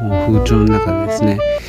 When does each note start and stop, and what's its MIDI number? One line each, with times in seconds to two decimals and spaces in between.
0.09 0.26 62
0.32 0.47 59
0.48 0.62 68
0.68 0.83 69
0.87 1.04 64
1.07 1.17 57
1.18 1.31 62
1.39 1.55 74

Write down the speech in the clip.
風潮の中でですね